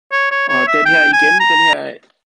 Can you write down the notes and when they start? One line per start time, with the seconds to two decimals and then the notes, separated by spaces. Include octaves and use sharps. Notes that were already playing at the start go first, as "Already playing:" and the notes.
0.12 C#5
0.31 C#5
0.49 C#5
0.67 E5
0.86 G5
1.13 G#5
1.40 A#5